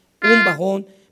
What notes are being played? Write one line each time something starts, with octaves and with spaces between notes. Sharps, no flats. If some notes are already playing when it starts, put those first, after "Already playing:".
F4